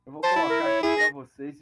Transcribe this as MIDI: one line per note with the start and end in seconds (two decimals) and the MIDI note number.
0.23 0.33 72
0.23 0.42 81
0.36 0.80 64
0.49 0.59 70
0.64 0.82 73
0.83 0.96 64
0.83 1.05 68
0.98 1.06 94